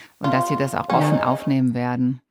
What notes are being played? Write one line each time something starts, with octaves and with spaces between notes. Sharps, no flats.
F4
C#4
D#4